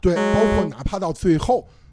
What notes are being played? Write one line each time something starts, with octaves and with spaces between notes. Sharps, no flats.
F#3 G#3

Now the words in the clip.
对，包括哪怕到最后，